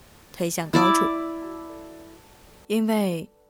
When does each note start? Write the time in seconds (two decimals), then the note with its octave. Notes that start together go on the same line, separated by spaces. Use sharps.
0.74 E4 D5 D6